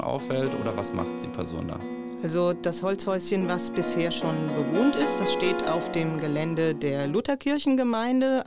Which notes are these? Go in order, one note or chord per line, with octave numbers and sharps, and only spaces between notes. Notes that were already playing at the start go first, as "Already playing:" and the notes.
F3 B3
A#3 C#4
F3
A#3
F3 B3
F3
A#2 B3
F3
A#2
F3
A#2 A#3 C#4
F4
A#2 B3 D#4
F#3 A#3 C#4
B3 D#4
A#2
C#4 F4
F#3 G#4 B4
G#4 B4
A#2 F4 G#4
D#4 F#4
F#3
A#2
A#2
F#3